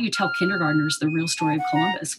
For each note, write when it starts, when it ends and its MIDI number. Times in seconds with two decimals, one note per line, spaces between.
0.15 0.94 89
1.07 1.54 99
1.39 1.53 81
1.58 1.91 78
1.74 1.93 82